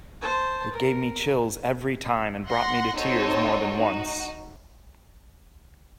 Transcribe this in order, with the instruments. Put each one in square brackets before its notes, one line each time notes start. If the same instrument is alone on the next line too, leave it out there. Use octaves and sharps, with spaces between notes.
[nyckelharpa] C5 A5
A#4
[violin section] F#5 C6 A#6
C4 D#4 F#4 A4 C5 C#5
D#4 F#4